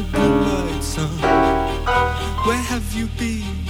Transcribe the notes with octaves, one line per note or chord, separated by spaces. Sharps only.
C#3 D4
C#4 E4 F#4 G4 A#4
B4 F#5 B5 D#6 F6
C6